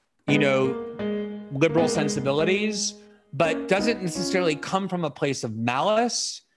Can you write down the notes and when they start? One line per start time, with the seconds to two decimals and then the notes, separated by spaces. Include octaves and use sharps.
0.28 G#3 B3
0.64 A#3
0.99 G#3
1.69 A#3
1.78 G#3 B3
1.86 A#3
1.95 G#3
2.39 G#3
3.44 A#3 C#4
3.79 B3 D#4
4.15 C#4 F4